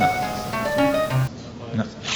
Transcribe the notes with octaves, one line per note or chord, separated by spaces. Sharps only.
F#5
G#3
A3
D5
C#4
D#5
C3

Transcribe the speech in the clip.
نعم.